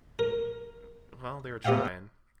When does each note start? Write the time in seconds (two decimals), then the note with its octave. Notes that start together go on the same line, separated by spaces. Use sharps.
0.19 A#4
1.65 B3 G4 C5 E5 F5 G5